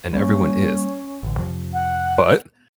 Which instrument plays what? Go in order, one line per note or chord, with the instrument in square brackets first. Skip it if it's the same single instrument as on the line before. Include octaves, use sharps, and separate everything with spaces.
[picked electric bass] G3 A3 A#3 [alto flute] C#4
[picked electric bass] A1 D3
F2 C3 F3
[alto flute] F#5